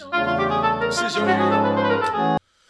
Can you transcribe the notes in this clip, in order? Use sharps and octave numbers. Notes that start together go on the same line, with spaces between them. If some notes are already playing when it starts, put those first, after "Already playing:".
E2 C#3 F#3 A3 D4 F4
F4
G4
G#4
A4
A#4
F4
G#2 F3 G#3 C#4 F4
F#4
G#4
A4
B4
C5
B4
A#4
A4
E3 A3 C#4 F#4 G#4